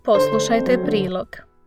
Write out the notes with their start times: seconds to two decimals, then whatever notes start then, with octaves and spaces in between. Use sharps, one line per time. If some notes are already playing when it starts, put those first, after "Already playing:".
0.15 D3 C5
0.32 A3
0.49 F2
0.66 F#3
0.83 D3